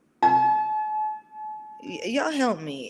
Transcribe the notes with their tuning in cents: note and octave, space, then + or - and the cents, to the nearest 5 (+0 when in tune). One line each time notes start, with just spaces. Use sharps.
A5 -45